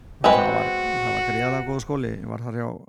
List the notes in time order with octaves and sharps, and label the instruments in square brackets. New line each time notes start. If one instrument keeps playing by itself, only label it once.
[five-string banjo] G#3 C4 B4 [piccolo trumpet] F#4